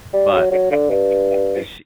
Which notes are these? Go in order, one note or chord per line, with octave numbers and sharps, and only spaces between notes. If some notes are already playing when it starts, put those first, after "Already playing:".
G3
F#3
F#3
D3
G2